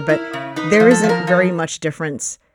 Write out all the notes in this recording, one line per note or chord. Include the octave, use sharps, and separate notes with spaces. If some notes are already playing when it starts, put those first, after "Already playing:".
Already playing: A#4
E4
C#3
D#4 B4
C5
F3
A4
F3
A#4
F3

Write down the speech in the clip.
But there isn't very much difference